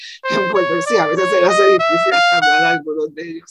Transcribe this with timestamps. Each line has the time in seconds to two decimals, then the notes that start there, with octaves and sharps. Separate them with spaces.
0.24 C5
0.55 C#5
0.86 D5
1.17 C#5
1.49 D#5
1.80 E5
2.12 F5
2.42 F#5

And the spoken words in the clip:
en Puerto Rico. Sí, a veces se les hace difícil hasta hablar a algunos de ellos.